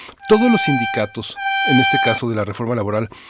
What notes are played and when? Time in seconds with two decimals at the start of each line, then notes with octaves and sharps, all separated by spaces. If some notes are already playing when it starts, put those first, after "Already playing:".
0.22 G5
1.38 G5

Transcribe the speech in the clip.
Todos los sindicatos, en este caso de la reforma laboral,